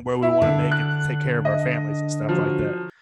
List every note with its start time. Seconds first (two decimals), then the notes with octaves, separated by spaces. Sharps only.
0.22 E4
0.42 D3
0.72 F#6
1.45 D#5
2.29 F3 F#3